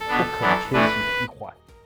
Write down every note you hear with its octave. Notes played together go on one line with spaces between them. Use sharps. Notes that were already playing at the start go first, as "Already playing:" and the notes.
Already playing: A4
B2 B3 D4
F#2 E3 B3 D4
A2 E3 A3 D4 B4